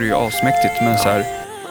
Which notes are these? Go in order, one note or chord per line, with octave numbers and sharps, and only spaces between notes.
F5